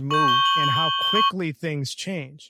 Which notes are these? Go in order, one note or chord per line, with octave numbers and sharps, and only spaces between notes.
C#6 G6 F#7
G7
F#7
F#7
G7
G7
C#6 F#7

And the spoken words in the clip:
move and how quickly things change.